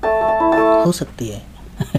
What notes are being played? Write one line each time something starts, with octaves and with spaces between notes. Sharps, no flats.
A3 A5
A3
A5
E4
A5
A3